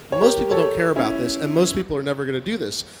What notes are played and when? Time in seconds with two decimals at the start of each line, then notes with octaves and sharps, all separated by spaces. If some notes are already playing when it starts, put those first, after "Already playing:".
0.12 C#5
0.21 G4 A#4
0.51 A4 C#5
0.96 C#4 E4